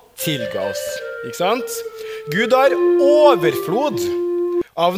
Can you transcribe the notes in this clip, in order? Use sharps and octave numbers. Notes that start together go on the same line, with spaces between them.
C5
D5
C5
D5
C5
A#4
A4
F4
G4
E4
F4